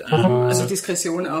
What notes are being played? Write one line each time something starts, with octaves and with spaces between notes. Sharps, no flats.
D#3
A#2
F#3
B2